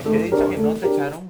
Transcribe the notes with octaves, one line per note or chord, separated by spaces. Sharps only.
A3
D4 G4 A#4
A3
D4 G4 A#4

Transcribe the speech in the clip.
Qué dicha esperaba. que no te echaron,